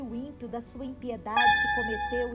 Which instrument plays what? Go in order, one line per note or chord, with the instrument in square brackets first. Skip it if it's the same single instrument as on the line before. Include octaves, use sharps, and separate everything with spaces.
[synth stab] G#5 A6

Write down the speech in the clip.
o ímpio da sua impiedade que cometeu